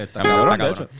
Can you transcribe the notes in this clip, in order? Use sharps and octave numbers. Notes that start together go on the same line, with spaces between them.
G#4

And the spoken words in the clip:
Está También cabrón, está de cabrón.